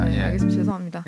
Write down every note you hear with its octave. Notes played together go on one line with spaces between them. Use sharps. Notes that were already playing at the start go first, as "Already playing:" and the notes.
Already playing: C2 A#2 G3 A#3 C#4
A2 F#3 A3 D4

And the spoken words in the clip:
네, 예. 알겠습니다. 죄송합니다.